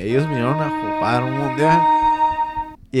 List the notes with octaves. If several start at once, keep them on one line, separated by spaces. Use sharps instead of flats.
D#4
A#5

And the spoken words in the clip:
Ellos vinieron a jugar un mundial. Y